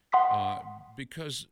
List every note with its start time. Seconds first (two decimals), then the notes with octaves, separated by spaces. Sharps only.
0.12 F#5 C6 D#6 B6